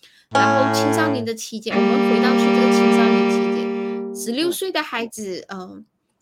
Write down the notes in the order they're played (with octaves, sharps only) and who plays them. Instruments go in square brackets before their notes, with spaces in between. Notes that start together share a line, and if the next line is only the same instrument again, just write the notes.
[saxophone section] A2 [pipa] C#4
[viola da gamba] G3 A#3